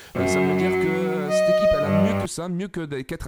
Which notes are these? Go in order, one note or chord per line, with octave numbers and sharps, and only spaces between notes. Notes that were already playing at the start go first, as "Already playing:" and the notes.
F#2
F#3
D#5
G2